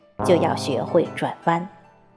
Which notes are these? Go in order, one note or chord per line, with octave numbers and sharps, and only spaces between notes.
G#2 C3